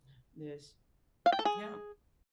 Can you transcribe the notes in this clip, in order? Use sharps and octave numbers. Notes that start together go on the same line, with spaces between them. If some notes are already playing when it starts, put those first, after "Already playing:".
F5
G5
A4
G#4